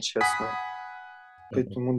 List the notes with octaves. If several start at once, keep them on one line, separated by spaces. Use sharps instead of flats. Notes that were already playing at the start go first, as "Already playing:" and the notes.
F#5 G#5 B5 D#6 B6